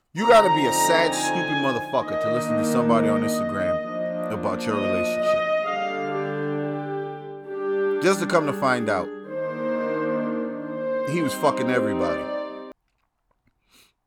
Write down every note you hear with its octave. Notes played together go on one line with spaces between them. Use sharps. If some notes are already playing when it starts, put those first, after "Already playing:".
D3 F3 C4 D#4 A#5
A#5
G#5
D#3 A#3 D4 D#5
D#5
F3 A#3 D4
D#5
D#5
D3 G3 D4 F5
G4
G4
G3 D4 G4
G#4
D#3 A#3 D4 C5
C5
G3 C4 D#4
D5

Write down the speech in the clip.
You gotta be a sad, stupid motherfucker to listen to somebody on Instagram about your relationship. Just to come to find out he was fucking everybody.